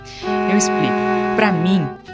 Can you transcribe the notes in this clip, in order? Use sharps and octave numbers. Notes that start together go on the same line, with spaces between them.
G#3 F#4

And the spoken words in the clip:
Eu explico. Para mim,